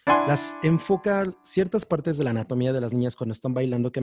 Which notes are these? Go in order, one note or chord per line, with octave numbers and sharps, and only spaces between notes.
D4 E4 D5 F#5 G#5 C6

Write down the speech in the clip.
las enfoca ciertas partes de la anatomía de las niñas cuando están bailando que a